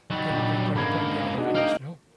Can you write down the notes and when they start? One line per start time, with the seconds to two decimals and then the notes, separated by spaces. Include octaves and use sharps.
0.11 F#3 G3 D#4
0.30 A#2 D4
0.75 C#2 G#2 D3 A#3 B5 G#6
1.38 D4 D#4 F#4 G#4
1.55 A#3 D#4 D#5 G5 F6